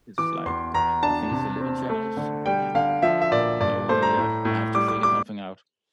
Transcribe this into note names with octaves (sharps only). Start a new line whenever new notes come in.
E3 D6
E2 C6
E2 A#5
D4 A5
C3
C4
A3
D3
G3 G5
D3 F5
F3 E5
E5
A#2 D5
G2 D5
A3 C5
A#5
A2
A2
G3 D6
D6
G3 D6